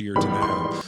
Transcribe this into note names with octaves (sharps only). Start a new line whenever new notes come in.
A1 G#2 D#3 G3 B3 B5
C6